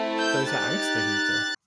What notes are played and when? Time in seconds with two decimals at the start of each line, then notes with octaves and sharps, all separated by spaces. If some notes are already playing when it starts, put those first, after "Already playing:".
Already playing: A3 C4 E4 A4
0.19 E6 G6
0.49 D#4 G4 F#6 A6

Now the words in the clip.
Da ist eine Angst dahinter